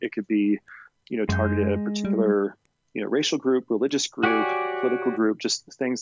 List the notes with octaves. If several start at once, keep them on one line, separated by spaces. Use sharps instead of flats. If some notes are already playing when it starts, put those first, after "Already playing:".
F#2 G#3 G6
G3
F#4 G4 C#5 D5 G#5